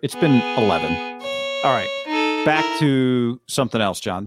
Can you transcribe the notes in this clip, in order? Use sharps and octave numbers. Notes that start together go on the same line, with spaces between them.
B3 G#4
C#5
D#4 A4
E4 A#4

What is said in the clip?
It's been 11. All right. Back to something else, John.